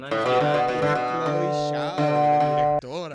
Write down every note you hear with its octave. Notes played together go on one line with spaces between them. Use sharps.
A2
B2
D3
B2
B2
D3
B2
D3
D3
D3